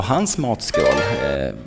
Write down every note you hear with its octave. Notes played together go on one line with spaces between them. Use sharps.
D5
G#4
D5
A5
A#4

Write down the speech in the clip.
hans matskål eh,